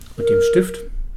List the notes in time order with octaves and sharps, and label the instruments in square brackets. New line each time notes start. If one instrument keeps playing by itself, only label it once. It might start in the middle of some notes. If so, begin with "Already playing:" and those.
[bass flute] A#4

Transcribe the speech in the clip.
und dem Stift